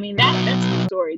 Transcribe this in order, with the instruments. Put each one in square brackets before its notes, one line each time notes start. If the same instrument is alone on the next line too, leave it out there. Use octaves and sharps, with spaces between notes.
[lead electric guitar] B1 F#3